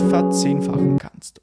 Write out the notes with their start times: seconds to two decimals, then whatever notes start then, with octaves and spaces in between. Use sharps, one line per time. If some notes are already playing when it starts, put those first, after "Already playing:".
Already playing: F#3 C#4 G#4 B4
0.75 C#3 F#3 C#4